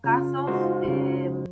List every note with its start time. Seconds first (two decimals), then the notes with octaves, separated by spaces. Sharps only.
0.04 C#3 F4
0.47 G#3 D#4 F#4 C5
0.88 C#3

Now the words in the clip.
casos eh,